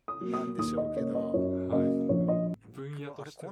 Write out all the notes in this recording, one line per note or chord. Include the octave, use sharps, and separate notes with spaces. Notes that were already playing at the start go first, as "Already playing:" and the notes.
D#6
F#3 A#3
D#6
D#2 D#6
D#5
C#3 A#3 C#5
D#5
F#2 C#5
C#3 F#3 A#3 D#5
A#1 C#5
D#5